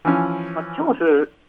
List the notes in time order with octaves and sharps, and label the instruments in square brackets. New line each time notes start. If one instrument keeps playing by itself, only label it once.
[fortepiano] E3 F3 C#4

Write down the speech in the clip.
啊，就是